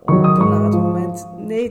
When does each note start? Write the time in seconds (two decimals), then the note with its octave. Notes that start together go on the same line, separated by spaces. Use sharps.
0.08 D#3 F#3 C#6
0.24 D#6
0.40 G#2 C#6
0.73 F3